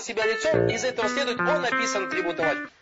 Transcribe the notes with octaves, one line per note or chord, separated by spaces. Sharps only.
A4
A#1
F#5
B3
F3
C4
D#4
D4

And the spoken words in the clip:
себя лицом, из этого следует, он написан атрибутом вадж.